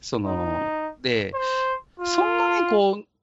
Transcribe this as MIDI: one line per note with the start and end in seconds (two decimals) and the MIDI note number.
0.24 0.90 63
1.34 1.74 72
2.00 2.77 65